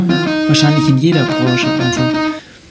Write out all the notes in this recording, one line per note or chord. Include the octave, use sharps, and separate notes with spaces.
F4
D#4
F4
D#4
F4
D#4
F4
D#4
D#4